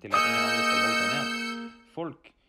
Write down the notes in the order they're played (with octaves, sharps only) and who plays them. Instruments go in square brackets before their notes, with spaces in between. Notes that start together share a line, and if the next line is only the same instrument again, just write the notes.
[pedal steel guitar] A#3 G#4 D#6 [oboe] D#5 [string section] E6 G6 C#7